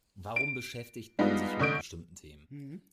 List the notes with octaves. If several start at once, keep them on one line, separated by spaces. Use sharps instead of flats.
D7
G3 G#3 B3 D4 D#4 F4
A1 D3 C#6 D#6 G6 D7